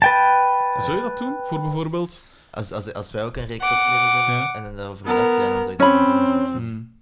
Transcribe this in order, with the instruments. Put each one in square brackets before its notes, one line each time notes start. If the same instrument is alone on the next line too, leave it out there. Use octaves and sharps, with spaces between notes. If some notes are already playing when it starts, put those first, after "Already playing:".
[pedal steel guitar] B4 G5 A5
[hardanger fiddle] F#5 D6
[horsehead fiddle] B3 A#4
[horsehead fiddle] C4 [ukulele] C#4 B5